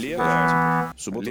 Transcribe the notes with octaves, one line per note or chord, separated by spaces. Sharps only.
E3 B3